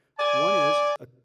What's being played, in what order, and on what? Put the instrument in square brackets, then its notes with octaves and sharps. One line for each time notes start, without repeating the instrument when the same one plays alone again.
[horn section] D5 G#5